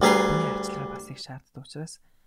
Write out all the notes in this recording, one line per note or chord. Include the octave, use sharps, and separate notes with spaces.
D2 G3 G#4 B4 A#5 C6